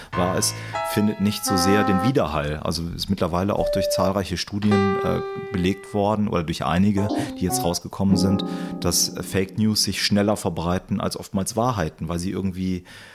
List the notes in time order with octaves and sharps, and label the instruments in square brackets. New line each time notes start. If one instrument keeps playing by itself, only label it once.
[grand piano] A1 C6
E5 G#5 A#5
[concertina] C4
[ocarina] D5
[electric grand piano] G4
[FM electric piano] G#4 A4 C5 E5
A3 C4 D4 D#4 F4 G4
C4
C3 F#4 C#5 F#5
F5
[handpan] F3 F#3 G#3 C4 D4 G#4